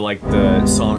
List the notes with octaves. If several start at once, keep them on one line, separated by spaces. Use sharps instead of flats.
G1 D#2 C3 G#3 B3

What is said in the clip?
like the song